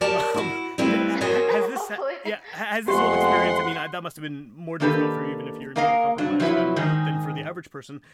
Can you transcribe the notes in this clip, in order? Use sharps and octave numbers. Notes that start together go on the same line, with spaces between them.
G4 A#4 C#5 D5 A5
E4 F#4
G3 A3 C4 E4 B4 F5
F#4 G#4 A#4 C5 C#5 D#5
F2 G#3 A3 B3 G4 F#5 C6
D#3 A#3 D4 G4 A4 B4
A#3 G#4 A#4 D#5 F5
G2 F#3 D4
F3 F#3 D4 E4 B4
G#2 D#3 D#4 G#4